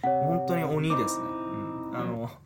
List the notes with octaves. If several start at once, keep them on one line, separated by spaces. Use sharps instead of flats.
C3 C#5 F#5
C4 D#4 E4 D6
F2 F#3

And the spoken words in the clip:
本当に鬼ですね。うん。あの、